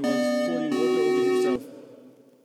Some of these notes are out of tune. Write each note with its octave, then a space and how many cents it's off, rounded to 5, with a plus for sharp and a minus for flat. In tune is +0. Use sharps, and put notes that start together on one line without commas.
B3 +0 D5 +30
C4 -40 F#4 +0